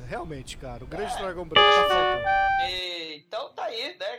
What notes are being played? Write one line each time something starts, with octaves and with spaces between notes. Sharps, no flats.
G#4 D5
F#4
G5